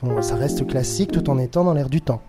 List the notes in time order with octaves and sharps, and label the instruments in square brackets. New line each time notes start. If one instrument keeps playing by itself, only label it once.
[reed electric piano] G#4
A2 F4 G4
F3 A3 C4 D#4
A2
F3 A3 C4 D#4